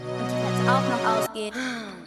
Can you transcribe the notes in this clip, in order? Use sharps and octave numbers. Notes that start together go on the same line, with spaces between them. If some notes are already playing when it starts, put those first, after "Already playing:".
Already playing: B2 F#3 D#5
C#5
C#3 F#3 D#5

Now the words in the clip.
und die Kerze auch noch ausgeht.